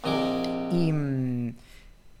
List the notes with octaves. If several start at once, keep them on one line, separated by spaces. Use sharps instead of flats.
A#1 C3 D#5 G#5 D6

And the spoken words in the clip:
Mm. Y mm,